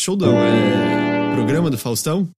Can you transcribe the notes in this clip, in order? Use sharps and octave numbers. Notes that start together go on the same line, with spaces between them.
E2 A#2 G3 D4 F4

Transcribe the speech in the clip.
Show não, é. Programa do Faustão?